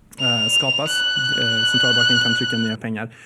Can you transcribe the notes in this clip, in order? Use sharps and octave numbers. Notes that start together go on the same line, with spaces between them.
F7
F#6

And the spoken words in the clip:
skapas. Eh, centralbanken kan trycka nya pengar.